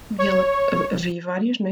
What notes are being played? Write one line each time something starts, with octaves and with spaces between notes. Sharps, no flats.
C#5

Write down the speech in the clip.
e ele, havia várias, né?